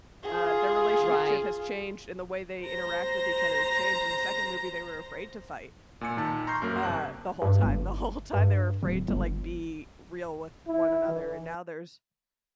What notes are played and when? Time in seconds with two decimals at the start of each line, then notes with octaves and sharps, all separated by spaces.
0.23 F4 G#4
2.62 C5 A#5
6.01 A#2 G#5 C#7
6.17 A#2 D#3 A5
6.47 A#5 C6 C#6 F6 G6 C7
6.62 F#2 A#3 A#4
6.83 G1 C3 A5 F#6
7.42 G2
7.62 G1
8.33 G2
8.83 D1
9.08 G1
10.68 E4
11.07 E3